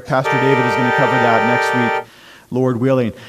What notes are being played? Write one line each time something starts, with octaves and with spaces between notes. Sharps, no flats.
G4 A4 A#4 D5 D#5 G5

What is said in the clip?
Pastor David is going to cover that next week, Lord willing.